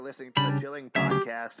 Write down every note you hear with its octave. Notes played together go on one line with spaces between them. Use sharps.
C#3 G3 D4 B5
D2 C#3 F#3 E5
G4